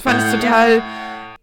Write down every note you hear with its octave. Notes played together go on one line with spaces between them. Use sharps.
A2 F#5 G6